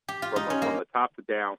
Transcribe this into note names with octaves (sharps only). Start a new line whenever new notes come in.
G4
F4
D#4
C#4
A#3